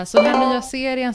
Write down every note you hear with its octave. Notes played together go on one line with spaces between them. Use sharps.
D5
D4
C4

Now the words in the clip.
Eh, Så den här nya serien